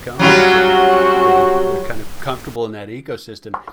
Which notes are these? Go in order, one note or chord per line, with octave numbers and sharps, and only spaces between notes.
F#3 G3 C4 C#4 F4 F#4